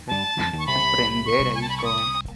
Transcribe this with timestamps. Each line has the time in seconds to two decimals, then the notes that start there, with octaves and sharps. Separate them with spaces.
0.08 A5
0.59 C#6
0.67 B5
1.26 C#6
1.55 G#5
1.61 A5
1.69 B5
1.78 C#6
1.85 D#6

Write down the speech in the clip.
sé, aprender ahí con,